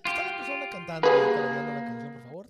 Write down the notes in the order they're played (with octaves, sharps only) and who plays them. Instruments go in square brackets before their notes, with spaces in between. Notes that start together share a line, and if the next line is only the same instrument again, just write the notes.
[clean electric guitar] F4 G4
[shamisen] G3 G#4 B4 [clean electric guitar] A#3